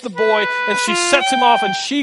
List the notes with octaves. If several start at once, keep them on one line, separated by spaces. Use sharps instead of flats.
B4
F4
G5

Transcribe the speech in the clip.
the boy and she sets him off and she